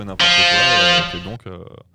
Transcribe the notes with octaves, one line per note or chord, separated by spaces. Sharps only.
F3